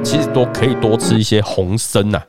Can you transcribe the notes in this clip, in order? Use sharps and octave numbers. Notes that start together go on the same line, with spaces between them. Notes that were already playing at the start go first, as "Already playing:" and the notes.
Already playing: A#2 C#3 C#5
E4
G4
C#3 F3 C#4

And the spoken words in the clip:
其实多可以多吃一些红参呐。